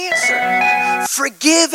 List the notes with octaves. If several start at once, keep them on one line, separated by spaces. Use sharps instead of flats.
E5
B3 F#5
F#3
B3 G#5
F#3